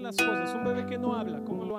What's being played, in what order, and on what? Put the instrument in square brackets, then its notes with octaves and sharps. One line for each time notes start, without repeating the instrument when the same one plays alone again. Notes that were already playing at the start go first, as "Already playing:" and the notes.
Already playing: [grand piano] G3
[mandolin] B3 [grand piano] E4
[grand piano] G2
A3
F#3